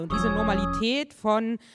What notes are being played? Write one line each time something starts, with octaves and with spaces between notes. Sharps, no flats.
E1 F3 C#4 C#6 D#6 E6 G#6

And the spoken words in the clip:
Und diese Normalität von